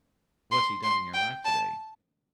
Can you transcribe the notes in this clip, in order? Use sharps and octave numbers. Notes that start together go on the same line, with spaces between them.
C6
C6
G5
A5